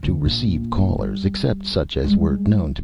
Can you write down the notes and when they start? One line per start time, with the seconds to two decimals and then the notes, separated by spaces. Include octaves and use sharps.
0.03 D2
0.24 A#1 A#2
0.99 G3
2.04 G3 G#3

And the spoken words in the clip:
to receive callers, except such as were known to